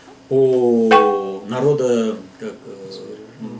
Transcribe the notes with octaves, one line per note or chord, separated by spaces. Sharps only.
B4 F#5 G5 C#6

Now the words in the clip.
по народа, как, э,